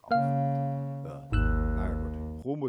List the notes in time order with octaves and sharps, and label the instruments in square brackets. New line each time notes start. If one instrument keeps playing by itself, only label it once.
[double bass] C#3 [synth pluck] A#3 F5
[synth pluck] G#1 E6 F#6 [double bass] D#2